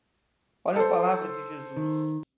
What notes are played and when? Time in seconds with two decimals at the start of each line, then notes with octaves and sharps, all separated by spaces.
0.76 A4 C5
1.77 D#3